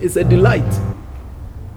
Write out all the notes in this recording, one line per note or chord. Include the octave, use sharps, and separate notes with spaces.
B1 A#2
A#1 G2